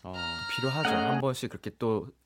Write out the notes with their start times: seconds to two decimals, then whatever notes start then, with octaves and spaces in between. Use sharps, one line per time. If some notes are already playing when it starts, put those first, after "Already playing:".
0.14 A#5 F6
0.85 A3 C#4 G#4 D#5 F#5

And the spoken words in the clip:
어. 필요하죠. 한 번씩 그렇게 또